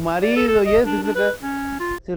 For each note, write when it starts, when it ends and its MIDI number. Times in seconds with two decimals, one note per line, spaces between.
0.22 0.32 74
0.36 0.45 69
0.48 0.59 69
0.65 0.78 75
0.84 1.01 62
1.03 1.13 62
1.15 1.31 71
1.42 1.78 61
1.80 1.95 65